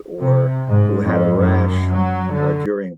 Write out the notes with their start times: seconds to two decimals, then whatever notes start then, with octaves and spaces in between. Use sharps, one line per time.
0.20 C3
0.68 G#2
1.04 F2
1.40 F#2
1.90 F#3
2.32 D3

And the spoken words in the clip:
or who had a rash uh, during